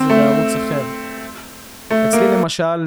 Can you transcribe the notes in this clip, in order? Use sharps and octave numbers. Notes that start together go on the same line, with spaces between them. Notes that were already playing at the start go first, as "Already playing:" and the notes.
Already playing: C4
A3
A3
A#3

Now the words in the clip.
זה בערוץ אחר. אצלי למשל